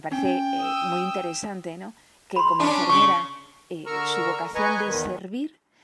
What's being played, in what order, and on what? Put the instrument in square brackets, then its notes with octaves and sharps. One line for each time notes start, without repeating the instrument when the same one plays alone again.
[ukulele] C#4 [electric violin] G5
[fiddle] D#6 E6
[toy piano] B5 C6
[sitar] C#4 D4 [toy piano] A5
[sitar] C#3 [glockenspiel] C#6
[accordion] D3 A#4 A#5 C#6 E6 F6
B4 D#5 G#5 A#5 C#6
E2 D#3